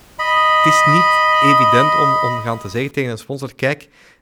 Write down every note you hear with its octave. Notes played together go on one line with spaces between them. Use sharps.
D#5 B5